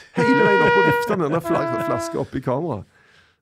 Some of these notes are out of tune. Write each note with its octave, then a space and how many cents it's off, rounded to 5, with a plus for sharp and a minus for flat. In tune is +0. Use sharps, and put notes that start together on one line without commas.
A#4 +40
E4 +20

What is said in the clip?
Hele veien opp og vifta med denne fla flaska oppi kameraet.